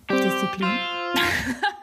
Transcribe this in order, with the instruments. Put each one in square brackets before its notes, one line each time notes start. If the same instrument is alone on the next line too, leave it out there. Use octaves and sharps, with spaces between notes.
[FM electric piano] G3 C4 [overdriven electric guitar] G4
[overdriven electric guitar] F4 [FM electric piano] C5 E6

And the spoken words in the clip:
Disziplin.